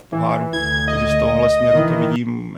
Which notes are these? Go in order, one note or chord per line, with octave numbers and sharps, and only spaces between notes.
E3
D2 G#6
D#5
D#3 E3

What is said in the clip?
v poháru, takže z tohohle směru to vidím